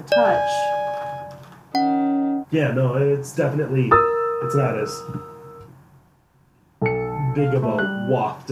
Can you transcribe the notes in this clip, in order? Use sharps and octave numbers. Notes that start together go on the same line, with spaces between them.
D5 G#5
D#3 C#4 F#5
A#4 D#6 E6 A6
B1 A4 C#7
F5
A#2 A3
G3 F#6